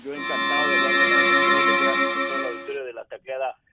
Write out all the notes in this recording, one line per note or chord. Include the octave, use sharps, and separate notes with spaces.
C#4 F4 C6 D6 E6 A#6